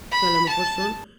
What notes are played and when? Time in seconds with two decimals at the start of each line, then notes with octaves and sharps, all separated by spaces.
0.12 B5
0.50 A5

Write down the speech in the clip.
que a lo mejor son